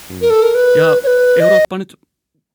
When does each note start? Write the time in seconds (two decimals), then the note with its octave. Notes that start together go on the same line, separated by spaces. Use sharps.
0.21 A#4
0.30 A4
0.42 A#4
0.55 B4
1.04 C#5
1.07 B4
1.40 D#5